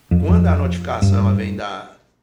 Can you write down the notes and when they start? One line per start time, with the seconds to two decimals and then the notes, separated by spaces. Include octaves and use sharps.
0.11 F2
0.29 F2
1.02 G2